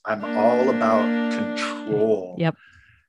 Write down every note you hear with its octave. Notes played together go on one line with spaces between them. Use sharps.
A#3 D4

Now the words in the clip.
I'm all about control." Yep